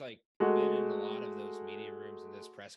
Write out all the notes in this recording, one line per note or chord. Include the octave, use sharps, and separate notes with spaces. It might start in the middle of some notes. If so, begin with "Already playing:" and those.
G#3 A3 F#4